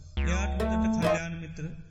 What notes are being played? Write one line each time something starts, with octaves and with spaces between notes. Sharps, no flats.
C#2
A3
E3 D#4 F4